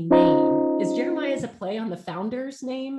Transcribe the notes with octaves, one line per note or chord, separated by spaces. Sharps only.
C#4 D#4 F4 C5 D#5 A#5